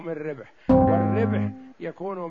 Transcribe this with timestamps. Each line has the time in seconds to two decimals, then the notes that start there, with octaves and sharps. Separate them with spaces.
0.69 B1 E2 G2 C4
0.87 G#2